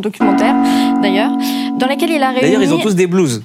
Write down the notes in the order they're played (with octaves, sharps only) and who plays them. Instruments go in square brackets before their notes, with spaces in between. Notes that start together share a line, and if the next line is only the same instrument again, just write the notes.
[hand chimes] A#3 C#4 E4 F#5 B5 F6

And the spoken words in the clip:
documentaire, d'ailleurs, dans laquelle il a réuni. D'ailleurs, ils ont tous des blouses.